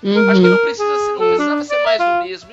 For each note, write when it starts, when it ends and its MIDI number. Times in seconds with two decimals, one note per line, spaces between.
0.16 0.35 70
0.44 0.70 70
0.79 1.14 68
1.20 1.36 69
1.39 1.60 62
1.71 1.84 74
1.86 1.94 76
2.00 2.20 65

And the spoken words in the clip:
Uhum. Acho que não, precisa ser, não Sim. precisava ser mais do mesmo.